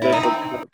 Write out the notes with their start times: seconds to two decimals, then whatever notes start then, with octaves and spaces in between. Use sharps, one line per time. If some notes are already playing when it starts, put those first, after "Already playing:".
0.02 E4
0.12 D#4
0.23 C4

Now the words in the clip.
testa di cazzo.